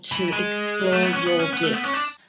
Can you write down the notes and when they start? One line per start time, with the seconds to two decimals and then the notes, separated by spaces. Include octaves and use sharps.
0.12 E3
0.32 G#3
0.93 A3
1.03 B3
1.13 C#4
1.26 B3
1.39 C#4
1.53 B3
1.63 A3
1.73 B3
1.83 C#4
1.93 D4